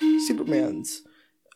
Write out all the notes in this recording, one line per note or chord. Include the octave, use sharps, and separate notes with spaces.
D#4
D#4